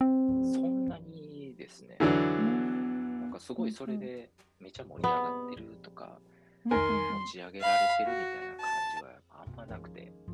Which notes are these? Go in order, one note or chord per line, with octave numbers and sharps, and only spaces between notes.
C4
D3 E3 F#3 D4
B3
D#3 A#4 G#5 C6
F5 B5
F#4
A5